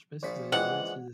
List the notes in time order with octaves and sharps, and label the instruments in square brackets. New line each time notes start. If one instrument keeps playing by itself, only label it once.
[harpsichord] A#1 A#2 B5
[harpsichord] A#1 E3 G#3 [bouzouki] F#5